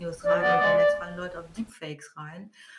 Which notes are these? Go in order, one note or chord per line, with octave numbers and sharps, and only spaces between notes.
F3 D5
B3 D5
G#3